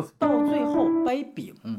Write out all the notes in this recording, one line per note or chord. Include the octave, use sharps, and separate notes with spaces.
D4
D4
E4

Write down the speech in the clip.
到最后掰饼，